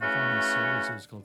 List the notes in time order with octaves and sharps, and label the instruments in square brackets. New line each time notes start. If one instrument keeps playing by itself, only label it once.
[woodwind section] C#3 E3 A3 C#4 F#4